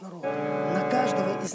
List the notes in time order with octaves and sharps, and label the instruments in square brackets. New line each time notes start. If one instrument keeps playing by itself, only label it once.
[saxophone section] B2 D3 F#3 G#3 C#4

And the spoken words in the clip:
народ, на каждого из